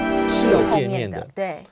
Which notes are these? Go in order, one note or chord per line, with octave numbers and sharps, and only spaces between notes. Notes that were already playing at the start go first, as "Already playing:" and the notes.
Already playing: E3 G3 A#3 D4 E5 G5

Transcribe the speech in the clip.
是有见面的，对。